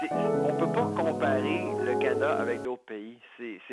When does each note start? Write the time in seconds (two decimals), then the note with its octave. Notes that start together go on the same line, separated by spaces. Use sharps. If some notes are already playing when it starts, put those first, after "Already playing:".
Already playing: F#5
0.11 E3 G#3 B3 D5
0.24 A4
0.33 C#3 B4
0.55 E3 G#3 B3
0.77 G#2
1.00 F#3 B3
1.23 G#2
1.45 F#3 B3
1.67 G#2 G#4
1.78 F#4
1.89 G#3 C#4 G#4
2.01 A4
2.12 G#2 A4
2.34 G#3 C#4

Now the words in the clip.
on ne peut pas comparer le Canada avec d'autres pays.